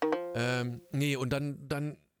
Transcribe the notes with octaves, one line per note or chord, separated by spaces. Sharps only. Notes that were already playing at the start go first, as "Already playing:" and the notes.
D#3
F3